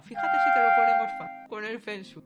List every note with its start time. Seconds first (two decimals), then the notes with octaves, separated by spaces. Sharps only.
0.17 F5 G5